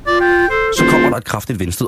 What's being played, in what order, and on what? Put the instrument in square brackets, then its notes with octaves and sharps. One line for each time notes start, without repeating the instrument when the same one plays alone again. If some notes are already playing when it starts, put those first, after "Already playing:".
[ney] F4 [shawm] D5
[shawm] G5
[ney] A4 [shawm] C5
[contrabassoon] E1 [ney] F4 [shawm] C5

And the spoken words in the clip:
så kommer der et kraftigt vindstød.